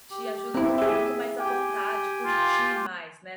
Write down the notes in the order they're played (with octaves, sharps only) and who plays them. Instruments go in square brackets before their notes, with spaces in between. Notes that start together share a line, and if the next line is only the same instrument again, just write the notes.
[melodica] G4
[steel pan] C4 E4
G#4 E5
[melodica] G4 G5 G#5
[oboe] F4